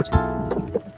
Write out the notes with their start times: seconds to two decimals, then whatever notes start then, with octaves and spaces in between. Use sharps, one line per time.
0.12 B1 F4 A4 G#5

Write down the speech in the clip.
Así.